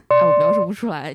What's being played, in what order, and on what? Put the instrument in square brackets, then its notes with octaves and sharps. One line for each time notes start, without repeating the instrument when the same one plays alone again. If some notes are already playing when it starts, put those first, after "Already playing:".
[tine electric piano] D5 C6